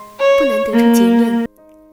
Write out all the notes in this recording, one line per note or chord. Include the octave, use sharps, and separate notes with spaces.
C#5
A#3